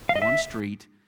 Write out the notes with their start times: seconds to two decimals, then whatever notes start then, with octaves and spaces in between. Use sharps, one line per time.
0.09 F5
0.16 D#5
0.22 E5